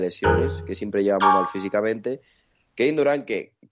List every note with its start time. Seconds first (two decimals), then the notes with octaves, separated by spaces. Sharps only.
0.24 F2 D#3 G#4 A#4 F#6
1.20 G#5 A#5 C#6 D6 F6 G6